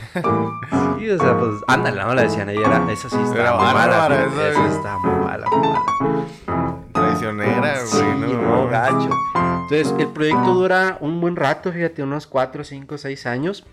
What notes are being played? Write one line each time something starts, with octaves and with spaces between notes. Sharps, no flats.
A2 E3 G3 A#3 D6
F#2 C#3 F#3 B3
G#2 F3 A#3 C#6
B2 G#3 B3
G#2 E3 A3
D6
E2 C#3 F3 C#6
B2 G#3 B3
A#2 G3 A#3 C6
C#3 E3 A3
F#2 D#3 G3 B5
F2 C#3 F#3 A3
B5
C#3 E3 A3 A#5
A5
B5
C#6
C#3 E3 A3
F2 C3 E3
F#2 D3 F3 A3 D#6
A#2 G3 B3
G2 D3 G3 D#6
F2 D3 F#3 A#3
C3 E3 G#3 D6
C#6
F2 C3 F3 C6
C#3 F#3 A#3
B2 G3 B3 B5
A#5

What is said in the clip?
Güey". Acá también. Sí, o sea, pues, ándale, no la decían ella, era, esa sí estaba Era muy bárbara, mala. esa, esa estaba muy mala, muy mala. Traicionera, güey. Sí, no, no, gacho. Entonces, el proyecto dura un buen rato, fíjate, unos 4, 5, 6 años.